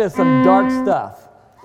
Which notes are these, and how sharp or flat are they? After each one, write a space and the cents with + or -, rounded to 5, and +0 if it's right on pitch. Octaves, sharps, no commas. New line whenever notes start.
C4 -25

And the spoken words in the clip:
is some dark stuff.